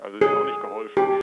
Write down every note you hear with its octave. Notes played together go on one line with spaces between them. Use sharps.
G#4
G4